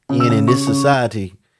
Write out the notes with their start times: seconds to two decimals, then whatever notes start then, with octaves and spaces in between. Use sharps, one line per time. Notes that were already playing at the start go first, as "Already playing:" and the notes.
0.09 C#3
0.20 E6
0.30 C#3
0.48 C#3 C#6
0.67 C#3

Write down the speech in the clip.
And in this society,